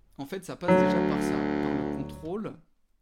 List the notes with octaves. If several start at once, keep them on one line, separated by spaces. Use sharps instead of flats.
D2 F#3